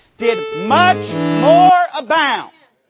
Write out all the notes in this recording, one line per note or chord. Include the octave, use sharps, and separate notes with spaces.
A4
G#2 G#3
E3 D4